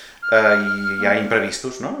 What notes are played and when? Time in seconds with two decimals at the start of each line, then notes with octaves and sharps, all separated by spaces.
0.22 F6
0.98 A#3
1.14 D5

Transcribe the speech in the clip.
eh, i hi ha imprevistos, no?